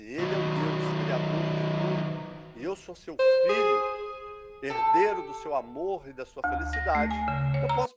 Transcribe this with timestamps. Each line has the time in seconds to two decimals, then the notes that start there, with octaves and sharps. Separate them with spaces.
0.19 D#3 F#3
3.19 C5
3.49 G#4
4.70 G4 A4
6.44 D2
6.73 A#6
6.95 A3
7.11 G#5
7.28 C#3
7.54 C#5
7.69 A#5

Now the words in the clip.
ele é o Deus criador de tudo, e eu sou seu filho, herdeiro do seu amor e da sua felicidade, eu posso